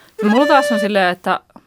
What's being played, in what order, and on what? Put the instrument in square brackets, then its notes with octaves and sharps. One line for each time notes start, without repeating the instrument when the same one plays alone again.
[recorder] A4
G#4
G#5
B5
D5